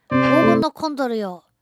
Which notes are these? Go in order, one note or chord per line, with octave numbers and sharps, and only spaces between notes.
C3 C5 D5
A3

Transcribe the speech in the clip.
黄金のコンドルよ。